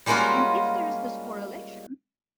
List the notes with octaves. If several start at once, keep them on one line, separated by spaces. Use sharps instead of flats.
G3 G#3 A#3 C#4 F4 F#4